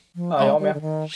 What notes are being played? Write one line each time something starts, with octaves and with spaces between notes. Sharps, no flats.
F3
G#3
G3
D3
D#3